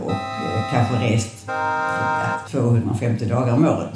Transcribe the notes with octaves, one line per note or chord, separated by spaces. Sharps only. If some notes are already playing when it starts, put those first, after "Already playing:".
C4 E5 D#6 E6
C4 D#4 A#4 C5